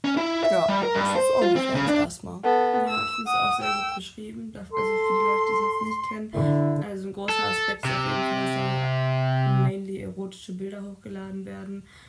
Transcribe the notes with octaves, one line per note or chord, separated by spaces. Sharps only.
C#4
E4
E5
G3
A#4
G2
C5
F4
C4
C#3
D4
B3 A4
E6
F#5 D#6
G5 E6
A4 C6
D3 E4
A4
C3